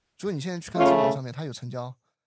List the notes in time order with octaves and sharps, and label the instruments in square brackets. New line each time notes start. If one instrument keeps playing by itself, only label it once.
[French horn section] C#3 A3 C#4 F4